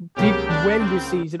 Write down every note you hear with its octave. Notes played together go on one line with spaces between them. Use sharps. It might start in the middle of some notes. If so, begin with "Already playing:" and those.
C#2 C#3 F#3 A#3 C#4 G4
D4
C4